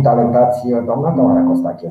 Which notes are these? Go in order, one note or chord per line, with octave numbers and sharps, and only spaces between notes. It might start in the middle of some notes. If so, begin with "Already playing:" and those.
C4